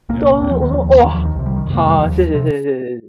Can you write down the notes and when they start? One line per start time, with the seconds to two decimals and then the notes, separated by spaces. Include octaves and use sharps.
0.09 C2 A#2 A#3
0.41 D#2 C4
0.51 F3
0.61 D#3
0.72 D#2 F3
1.04 D#2 D#3
1.14 F3
1.25 D#3
1.36 C2 C3
1.46 G3
1.56 D#3
1.67 F2 C3
1.75 A#3
1.87 G3
1.99 D#2 F3
2.35 C3